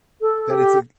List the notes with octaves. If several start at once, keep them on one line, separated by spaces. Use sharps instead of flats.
A4
G4